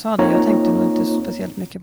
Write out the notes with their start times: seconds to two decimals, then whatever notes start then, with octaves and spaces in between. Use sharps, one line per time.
0.19 A#3 C4 D#4 F4 C#5 A#5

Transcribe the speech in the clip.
sa, det, jag tänkte nog inte speciellt mycket